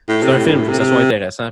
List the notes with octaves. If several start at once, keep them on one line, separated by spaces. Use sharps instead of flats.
A2
C3
A2
G2
A2
C3
C3